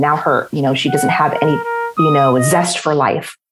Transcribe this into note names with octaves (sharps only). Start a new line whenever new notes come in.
F#5
A#4
A#4
D#6
D#5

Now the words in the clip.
now her you know she doesn't have any you know, zest for life.